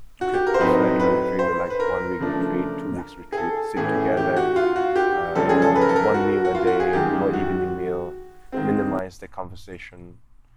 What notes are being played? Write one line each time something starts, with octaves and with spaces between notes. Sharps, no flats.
F#4
G4
A#4
C5
A2 F#3 A3 C4 D#4 B4
B4
C5
B4
A#4
C#3 F3 A3 D4
G#4
A4
A2 E3 A3 C#4 G#4
G4
F#4
F4
F#4
G4
F#2 C#3 F3 G#3 C#4 A4
G#4
A4
B4
A#4
A4
A#4
F#4
F#4
F4
F#4
G#4
F#2 D#3 G#3 G4
F#4
D#3 G#3 C4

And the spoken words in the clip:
Okay. So I do retreat with like one week retreat, two weeks retreat, sit together, uh, one meal a day, no evening meal, minimize the conversation,